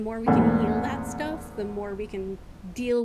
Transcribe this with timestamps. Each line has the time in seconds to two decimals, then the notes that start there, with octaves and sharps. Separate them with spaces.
0.26 B1 E2 G#2 A3 A#3 C4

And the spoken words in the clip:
more we can heal that stuff, the more we can deal